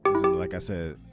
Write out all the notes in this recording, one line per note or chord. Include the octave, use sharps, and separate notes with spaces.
G4
E4
G4